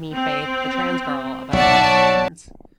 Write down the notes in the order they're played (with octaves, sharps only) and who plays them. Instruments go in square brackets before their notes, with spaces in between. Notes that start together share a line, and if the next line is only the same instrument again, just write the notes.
[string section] C4
[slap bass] B1 [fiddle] F#4 E5 [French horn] C#5 [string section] D5 A5